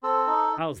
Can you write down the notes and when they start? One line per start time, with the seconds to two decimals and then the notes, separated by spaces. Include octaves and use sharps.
0.03 C4 A4
0.27 D#4